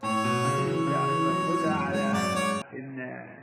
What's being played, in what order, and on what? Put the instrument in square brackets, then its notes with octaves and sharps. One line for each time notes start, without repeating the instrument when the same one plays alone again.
[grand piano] A2 [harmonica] C#5
[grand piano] B2
C#3
F#3
[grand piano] E3 [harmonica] C#5
[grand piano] C#3
E3
F#3
F#3
E3
G#2
F#2
[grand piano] G#2 [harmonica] C#5
[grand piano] F#2 [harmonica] D5
[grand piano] G#2 [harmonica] C#5